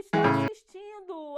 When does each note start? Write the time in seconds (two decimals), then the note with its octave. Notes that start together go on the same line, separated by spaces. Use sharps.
0.13 E3 G#3
0.24 A2 C#3